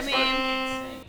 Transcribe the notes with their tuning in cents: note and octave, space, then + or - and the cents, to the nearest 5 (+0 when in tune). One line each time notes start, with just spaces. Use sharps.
C4 +0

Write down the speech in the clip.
That's mean, insane.